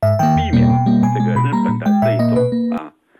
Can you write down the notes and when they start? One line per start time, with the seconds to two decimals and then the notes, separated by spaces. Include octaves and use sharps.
0.03 G#2 E5
0.19 D#3 A#3 G5
0.36 E2
0.53 B2 G3 A#3
0.70 B2
0.86 G3 A#3
1.03 B2 G#5
1.20 G#3
1.36 B2 B5
1.53 G3 A#3 A#5
1.69 A#2
1.86 G#3 G5
2.02 A#2 E5
2.19 A#3 D#5
2.36 B2 B4
2.52 A#3